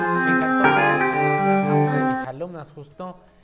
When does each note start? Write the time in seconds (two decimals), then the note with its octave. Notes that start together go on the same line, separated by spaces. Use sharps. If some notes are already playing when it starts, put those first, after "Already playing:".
Already playing: F3 G#4 C5
0.15 C4
0.40 C4
0.64 D3 G4 A#4
0.77 F4 G#4
0.89 C4
1.01 G4
1.13 D3 G4
1.38 G3
1.63 D3
1.87 C4